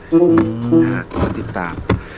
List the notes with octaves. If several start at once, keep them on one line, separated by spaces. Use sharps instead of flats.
E3
F3
E3
E3